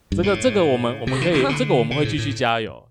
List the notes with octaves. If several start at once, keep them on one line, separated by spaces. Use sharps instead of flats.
G2
A2
C3
D3
E3
D3
C3
A2
A2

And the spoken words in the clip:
这个这个我们我们可以， 这个我们会继续加油。